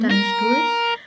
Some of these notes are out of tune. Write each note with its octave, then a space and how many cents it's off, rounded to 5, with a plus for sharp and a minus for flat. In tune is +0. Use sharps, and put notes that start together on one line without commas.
A#4 +10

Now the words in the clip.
da nicht durch,